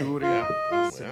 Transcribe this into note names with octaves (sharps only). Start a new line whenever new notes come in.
F4
D#5
F4